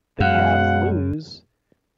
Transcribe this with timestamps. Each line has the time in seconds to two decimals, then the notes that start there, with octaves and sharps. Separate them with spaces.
0.20 F#2 B2 F#3 G#3 F5 F#5